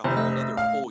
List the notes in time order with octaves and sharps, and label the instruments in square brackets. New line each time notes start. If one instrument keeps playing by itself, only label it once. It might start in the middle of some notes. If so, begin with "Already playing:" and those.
[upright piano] F1 [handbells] C5
[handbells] A3 D#5 E6
[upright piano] F5